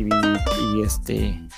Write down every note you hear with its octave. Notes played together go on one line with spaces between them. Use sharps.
E5
D#4
F5
D5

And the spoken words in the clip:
este